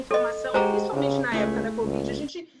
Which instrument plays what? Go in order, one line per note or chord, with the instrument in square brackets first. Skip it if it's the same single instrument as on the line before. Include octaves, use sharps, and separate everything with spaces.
[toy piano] A4 D#5
[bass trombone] G#3 [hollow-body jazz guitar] F#4 G4 [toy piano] C5 A#5
[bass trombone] C#3
[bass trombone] C#2 [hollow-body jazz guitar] A3 E4 G#4
[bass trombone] C#2